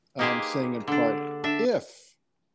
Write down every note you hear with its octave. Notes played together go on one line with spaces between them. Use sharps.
A#3 D#4 G4 G#4 B4 C5
D3 D4
D4 E5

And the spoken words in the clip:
um, saying in part, if